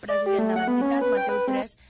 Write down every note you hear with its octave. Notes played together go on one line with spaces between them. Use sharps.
D5
G4
A3
F#5
B3
C#4
B4
G5
B4
C4